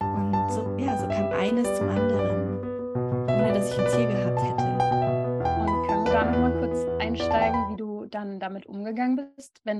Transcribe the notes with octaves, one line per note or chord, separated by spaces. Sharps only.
G2 A5
G2
G2 A5
B3
G2
B3
G5
G2
E5
G3
G3 B4
B3
G3 D5
G2
G3 B4
G2
D5
G2
B3
B3
B3
B2
B2
B2 E5
B2 B4
D5
B3
B4
B2 D5
B4
B2 D5
B3 D5
B2
A5
B2
B2 G5
B3 G5
B2 G5
E5
B2
B3
E2
G5
E3
B5
B3
E3 A5
E2 B4 D5
E2
E3 B4
E3
B3
E2
E3
E2 D5
A5
E2
G5
B5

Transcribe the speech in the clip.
Und so, ja, so kam eines zum anderen ohne dass ich ein Ziel gehabt hätte. Und können wir da noch mal kurz einsteigen, wie du dann damit umgegangen bist, wenn